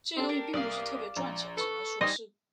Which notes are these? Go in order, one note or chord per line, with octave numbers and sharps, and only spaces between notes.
C4 G4 A4
D4 A#4
C2 D5 F5 D#6
A#1 A#5
A4 B4 C#6
G3 D#4 C5 D#5 G#5 D#6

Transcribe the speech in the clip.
这些东西并不是特别赚钱，只能说是